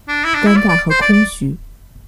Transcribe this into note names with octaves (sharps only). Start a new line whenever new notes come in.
D4
E4
D4
E4
D5
D5
C5
D5
D5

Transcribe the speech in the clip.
尴尬和空虚。